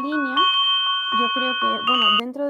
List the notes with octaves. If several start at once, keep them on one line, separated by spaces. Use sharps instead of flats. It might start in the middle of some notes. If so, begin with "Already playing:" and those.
Already playing: C#6
F#6
C#6 G7
G7
C#6
C#6
C#6
F#6
C#6
D#6 F7
F#7
F7